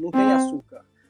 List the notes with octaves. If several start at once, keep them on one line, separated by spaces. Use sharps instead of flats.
C4